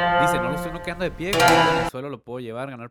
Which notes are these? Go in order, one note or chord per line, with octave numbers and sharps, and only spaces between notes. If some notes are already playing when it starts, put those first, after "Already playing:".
Already playing: F3
E3
F3
E3